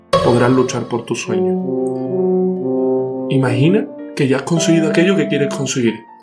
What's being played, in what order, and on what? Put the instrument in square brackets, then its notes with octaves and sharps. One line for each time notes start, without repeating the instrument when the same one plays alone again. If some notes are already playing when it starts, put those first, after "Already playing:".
[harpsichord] C#5
[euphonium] F#3
C3
F#3
C3
C3
D4
[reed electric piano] G3 [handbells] E5